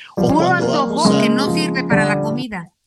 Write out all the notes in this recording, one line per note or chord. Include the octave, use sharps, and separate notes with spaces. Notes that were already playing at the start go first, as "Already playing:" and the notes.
F3 G3
A#3
C#3 G#3
F3
D3 G3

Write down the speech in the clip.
O cuando vamos a, que no sirve para la comida.